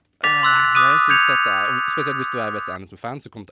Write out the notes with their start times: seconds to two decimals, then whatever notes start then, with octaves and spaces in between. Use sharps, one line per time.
0.24 D6 A6 B6 F7
0.43 C6 E6 F#6
0.75 D6 D#6 F#6 D#7
1.09 G6 G#6 C#7 F7